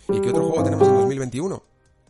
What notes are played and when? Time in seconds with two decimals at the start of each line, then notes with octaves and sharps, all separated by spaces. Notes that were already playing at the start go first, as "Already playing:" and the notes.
0.09 G3
0.33 E3
0.57 G#1
0.80 G3 G4